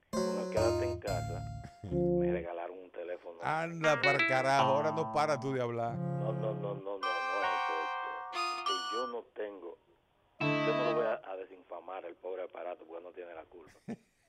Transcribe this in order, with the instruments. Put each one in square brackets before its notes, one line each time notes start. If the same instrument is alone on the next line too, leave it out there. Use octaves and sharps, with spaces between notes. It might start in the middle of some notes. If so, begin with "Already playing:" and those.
[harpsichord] F#3 C5 [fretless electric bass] A3
[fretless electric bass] E2 G#2 [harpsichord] D#4 F4
[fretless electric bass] A1 D2 A2 [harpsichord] F5
[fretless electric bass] D2 D3 C#4 [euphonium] F3
[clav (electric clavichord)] A#3
F#4
E4
A2
[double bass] C#3 F3
[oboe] C5 [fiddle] G5 [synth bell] D6
[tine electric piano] F#5 A#5 C#6
[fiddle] F4 D#6
[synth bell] D6 [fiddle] F#6
[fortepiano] D3 [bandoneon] A3 [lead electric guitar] E4 [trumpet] D#5